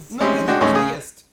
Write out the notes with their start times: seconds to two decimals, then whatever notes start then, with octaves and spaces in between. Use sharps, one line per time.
0.21 G#3 C4 C#4 G4
0.48 G#3 D4 F#4 G5
0.61 D#2 A2 G#3 C#4 C#5
0.74 C#3 G#4 D#6